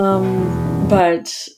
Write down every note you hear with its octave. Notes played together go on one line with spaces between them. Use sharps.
B2
E2
F#1